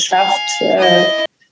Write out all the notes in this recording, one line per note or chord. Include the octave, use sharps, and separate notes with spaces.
F5 G#5
E4 D#5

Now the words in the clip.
schafft, äh,